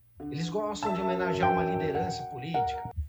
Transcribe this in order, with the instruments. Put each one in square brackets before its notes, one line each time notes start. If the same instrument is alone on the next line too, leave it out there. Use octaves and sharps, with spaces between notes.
[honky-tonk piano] D3
[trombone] F#2 [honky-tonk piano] E5 A5
[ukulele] D4 [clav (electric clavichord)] G5
[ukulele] F#5
[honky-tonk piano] A#4 [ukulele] F#5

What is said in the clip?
Eles gostam de homenagear uma liderança política.